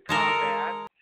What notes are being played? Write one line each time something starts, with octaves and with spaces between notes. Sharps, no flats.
G#3 A4 A#4